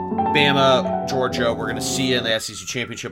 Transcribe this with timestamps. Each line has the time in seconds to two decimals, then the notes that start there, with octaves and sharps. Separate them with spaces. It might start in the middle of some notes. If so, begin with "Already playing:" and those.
Already playing: F#2 F#3 A5
0.11 A3
0.18 G5
0.26 A5
0.40 F#2
0.61 A5
0.71 F#3 G5
0.85 E5
0.93 F#5
1.01 B3
1.11 F#5
1.15 E5
1.30 E2
1.38 C5
1.60 C3
1.90 F#3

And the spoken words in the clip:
Bama, Georgia, we're going to see you in the SEC championship.